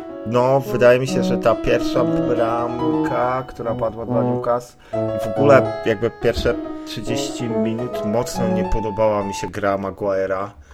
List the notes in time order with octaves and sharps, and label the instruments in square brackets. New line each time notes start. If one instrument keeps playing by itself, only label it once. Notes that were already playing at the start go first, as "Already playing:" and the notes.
Already playing: [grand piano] E4 F#4
C#4
[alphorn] G#3
[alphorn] F#3 [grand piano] D#4
[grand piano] E4
D#4
D#4
[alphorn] E3 [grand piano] E4
[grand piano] C#4
D#4
E4
F#4
D#5
G#5
[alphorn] D#3 [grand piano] B5
[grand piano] A5
G#5
F#5
[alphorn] B2 [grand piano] F#5
[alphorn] B2
[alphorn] A2 [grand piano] E5
[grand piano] C#5
E5
[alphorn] A2 [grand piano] F#5
[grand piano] E5
G#4
F#4
E4
D#4
D#4
[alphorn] C#3 [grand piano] D#4
[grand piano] E4
F#4
G#4
[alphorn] A3 [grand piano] A4
[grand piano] B4
D#5
[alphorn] G#3 [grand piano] E5
[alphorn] F#3 [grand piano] G#5
[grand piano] G#5
A5
A5